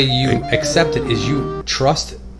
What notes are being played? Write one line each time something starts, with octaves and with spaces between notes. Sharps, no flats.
F5
D3 F5
D#3 D#5
D3 D5
D3 A#4
D3
C3
A#2 G4
D3
D#3
D3
D#3